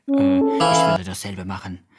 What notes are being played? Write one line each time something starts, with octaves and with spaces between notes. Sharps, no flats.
C#4
A4
E3 E4 F5